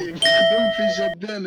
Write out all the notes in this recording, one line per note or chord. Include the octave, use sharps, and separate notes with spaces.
E5 A#6 G7